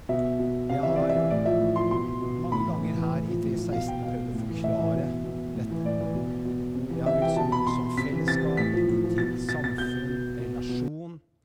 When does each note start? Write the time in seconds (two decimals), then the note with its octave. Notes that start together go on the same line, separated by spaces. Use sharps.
0.09 B2 E5
0.39 B2
0.69 C3 F5
0.83 E3 E5
0.96 C3 D5
1.09 E5
1.15 E3
1.30 A2 D5
1.45 F3 E5
1.60 A2
1.76 F3 C6
1.91 B2 C6
2.21 B2
2.52 A2 B5
2.67 E3
2.82 A2
2.97 E3
3.12 A2
3.28 F3
3.43 A2
3.58 F3
3.72 B2 F5
3.88 G5
4.03 B2 F5
4.33 A2
4.49 E3
4.63 A2 E5
4.79 E3
4.94 B2
5.24 B2
5.55 A2
5.70 E3
5.85 A2 D5
6.01 E3
6.15 B2
6.45 B2
6.75 C3
6.90 E3
7.06 C3 E5
7.22 E3 G5
7.36 B2 A5
7.52 B5
7.67 B2 C6
7.97 C3 B6
8.13 E3
8.27 C3 A6
8.42 E3
8.57 A2 B6
8.73 F3
8.88 A2
9.04 F3
9.18 B2 A6
9.49 B2 A6
9.64 A6
9.78 B2 G6
10.09 B2
10.40 B2
10.69 B2